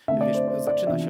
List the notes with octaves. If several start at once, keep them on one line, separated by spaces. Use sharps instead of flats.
D3 A3 C4 E5
D5
C5
C5
D5
C3 E3 B3 D4 F4 E5